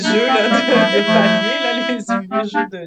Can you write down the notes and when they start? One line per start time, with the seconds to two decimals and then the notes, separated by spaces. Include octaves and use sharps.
0.04 A#3 D4 E4
0.27 A3 C4
0.50 G3 A#3
0.72 F3 A3
1.07 F3 A3
2.09 G3 A#3
2.31 A3 C4
2.54 A#3 D4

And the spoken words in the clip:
jeux là, de, de palier, là, les vieux jeux de